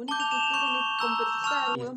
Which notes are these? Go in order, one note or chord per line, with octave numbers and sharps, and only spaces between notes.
A5 D6 G6 G7
F7
E7
F7
C#6 G6 G7
A#5 E6 G6
A5 C#6 F6 F7